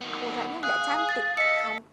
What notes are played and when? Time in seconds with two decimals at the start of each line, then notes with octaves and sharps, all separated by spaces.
0.01 D#3 B3
0.63 G#4 F5 F#6
1.09 A6
1.37 A4 D#5 B6 C#7